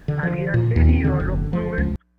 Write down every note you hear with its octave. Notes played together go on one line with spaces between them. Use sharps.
D3
F3
A#2
D#2
C4
D3
F#1
F3
C#2